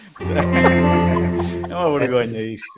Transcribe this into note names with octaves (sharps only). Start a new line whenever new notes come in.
F2 C3 F3 G4
C4
D4